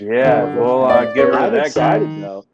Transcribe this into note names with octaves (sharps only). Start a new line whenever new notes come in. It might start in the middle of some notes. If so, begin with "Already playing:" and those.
D3
D5
C#4
D#3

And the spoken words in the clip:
Yeah, we'll uh, get rid of I'm that guy. excited though.